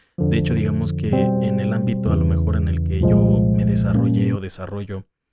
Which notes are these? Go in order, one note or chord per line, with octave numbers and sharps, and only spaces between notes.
F2 D3 F3
B2 G3 C4
E2 C#3 E3
C2 A#2 F3 G#3
A#2 G3 A#3 C#4